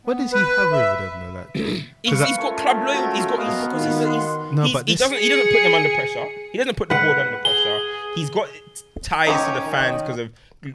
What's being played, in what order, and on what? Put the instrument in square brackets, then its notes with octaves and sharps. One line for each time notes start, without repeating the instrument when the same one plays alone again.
[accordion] B3
B4
E5
[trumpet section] B4 F5 C#6
[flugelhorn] A3 [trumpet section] C#4 F4 A#4
[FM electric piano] F#4
[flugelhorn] B3 [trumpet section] A#4 D#5 F5
[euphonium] D#3 [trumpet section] F4 F5
[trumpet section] F#5 C6
[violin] G#4 C#7
[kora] B4 F#5
[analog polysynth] G#4 [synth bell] G7
[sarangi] C#4 [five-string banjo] D#4 G4 C#5
[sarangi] D#3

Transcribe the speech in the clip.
What does he have over them though? Like, He's, I- he's got club loyalty. He's got he's because he's a, he's, No, he's but he this- doesn't he doesn't put them under pressure. He doesn't put the board under pressure. He's got ties to the fans because of